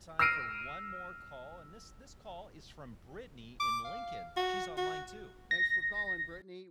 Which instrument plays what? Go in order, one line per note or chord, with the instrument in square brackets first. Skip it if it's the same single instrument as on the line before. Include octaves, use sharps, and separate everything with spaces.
[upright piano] E6 F6 A#6 C7 D7 D#7
[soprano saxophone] D6
F5
F#4
F#4
[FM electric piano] A#6